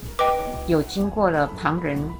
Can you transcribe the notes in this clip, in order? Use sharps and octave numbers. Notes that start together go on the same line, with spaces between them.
B4 D#5 G5 D6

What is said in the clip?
有经过了旁人